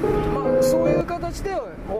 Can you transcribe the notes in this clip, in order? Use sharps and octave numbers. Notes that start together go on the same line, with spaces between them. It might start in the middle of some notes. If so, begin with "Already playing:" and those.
D#3 G#4
B3 C5
D#3 D5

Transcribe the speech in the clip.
まあそういう形で